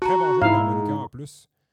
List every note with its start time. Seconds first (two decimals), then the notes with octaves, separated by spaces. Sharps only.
0.02 F#4 A5 A#5
0.42 G#2 E4 F5 A#5